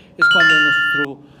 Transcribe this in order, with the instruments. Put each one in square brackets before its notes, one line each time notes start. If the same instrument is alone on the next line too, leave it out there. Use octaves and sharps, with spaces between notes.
[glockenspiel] F6
F#7
A6
F7